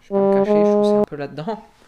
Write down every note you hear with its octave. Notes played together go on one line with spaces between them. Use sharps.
G3
G#3